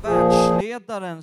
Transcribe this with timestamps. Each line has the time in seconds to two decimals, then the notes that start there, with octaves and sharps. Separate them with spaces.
0.06 A#2 F3 G#4
0.30 G#4